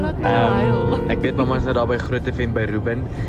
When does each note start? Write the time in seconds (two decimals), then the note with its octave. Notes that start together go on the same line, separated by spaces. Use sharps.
0.23 B2 G3 B3 B4
0.37 A#4
0.50 A4
0.64 A#4
0.88 F#3 A#3 C#4 F4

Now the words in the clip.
my Ehm ek weet mamma is nou daar by Groot FM by Ruben